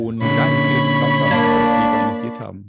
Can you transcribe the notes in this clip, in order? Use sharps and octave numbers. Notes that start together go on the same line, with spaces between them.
A#2 D3 C#4 C#5 B5
A#3 D4 D5